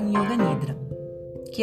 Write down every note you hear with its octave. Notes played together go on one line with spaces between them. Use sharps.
D2 C6
C3 D#3 G3 C4